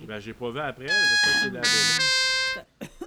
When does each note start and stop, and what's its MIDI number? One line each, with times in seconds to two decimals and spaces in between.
0.90 1.47 80
1.64 1.99 59
1.99 2.56 72